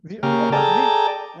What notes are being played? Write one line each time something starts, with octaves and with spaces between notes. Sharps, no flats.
C#3 A#3 G4 F6
G#4 A4 D5 G5 A5 A#5